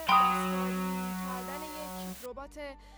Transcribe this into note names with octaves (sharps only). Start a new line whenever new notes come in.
F#3 G5 B5 C6 D#6